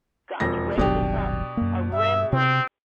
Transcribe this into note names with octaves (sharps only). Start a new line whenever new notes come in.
E1 F2 A#6
D#1 G#1 B2 F#3 D4 G4
F#2 A#3
G2 E5
C3 C4